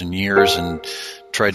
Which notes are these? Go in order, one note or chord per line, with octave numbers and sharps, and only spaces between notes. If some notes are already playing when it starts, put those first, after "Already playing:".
G4 A#4 F5